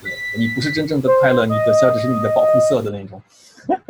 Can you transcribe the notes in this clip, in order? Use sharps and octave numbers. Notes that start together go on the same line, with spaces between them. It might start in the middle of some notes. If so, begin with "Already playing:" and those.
B6
C5
D#5